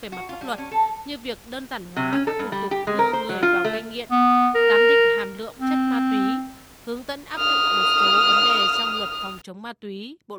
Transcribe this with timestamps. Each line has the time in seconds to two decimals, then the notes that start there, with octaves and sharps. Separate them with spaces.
0.12 F#4
0.29 F4
0.41 G3
0.58 C#4
0.71 A4
1.96 C3
2.13 C#4
2.27 A4
2.39 G2
2.52 G3
2.71 G4
2.87 G#3
2.99 A#4
3.13 C5
3.29 F#3
3.43 F4
3.64 A3
4.11 B3
4.55 A#4
5.59 C4
7.38 D#6 F6